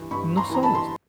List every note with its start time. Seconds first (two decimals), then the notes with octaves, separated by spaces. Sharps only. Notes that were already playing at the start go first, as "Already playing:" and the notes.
Already playing: G2 E3
0.11 G2 B5 C#6
0.37 A#5 C6
0.50 E3 A#5
0.63 A5 B5
0.75 C6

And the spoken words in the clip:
no solos,